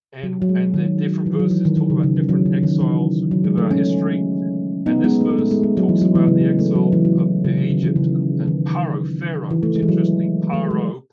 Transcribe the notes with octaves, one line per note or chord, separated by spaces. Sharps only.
F#3
F#3
G#3
D#3
E3
F#3
E3
D#3
D#3
C#3
C#3
E3
F#3
C#3
D#3
E3
F#3
G#3
A3
A3 C#4
B3 D#4
G#3 B3
A3
B3
A3
G#3
G#3
F#3
E3
F#3
E3
C#3
C#3
A3
F#3
E3
F#3
E3
C#3
C#3
D#3
E3
C#3
D#3
E3
A3
G#3
E3
F#3
A3
G#3